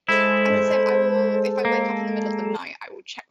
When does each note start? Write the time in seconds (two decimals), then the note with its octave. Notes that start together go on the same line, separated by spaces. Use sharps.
0.09 G#3 E4 A4 C5
1.65 A#3